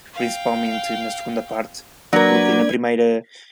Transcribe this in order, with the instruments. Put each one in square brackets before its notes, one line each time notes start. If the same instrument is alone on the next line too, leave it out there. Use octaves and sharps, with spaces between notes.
[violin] F5 G5
[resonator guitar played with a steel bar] F#3 A#4 [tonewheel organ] A#3 D4 D5 [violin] B4 G#6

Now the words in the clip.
principalmente na segunda parte, porque na primeira